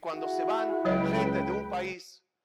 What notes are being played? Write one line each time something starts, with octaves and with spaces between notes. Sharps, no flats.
E4 F#4 G#4
C#2 F#3 B4 C#5 D#5 G5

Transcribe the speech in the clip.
cuando se van gente de un país